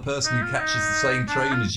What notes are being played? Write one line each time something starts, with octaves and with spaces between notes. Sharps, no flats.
D#4
F4
D#4
D4
F4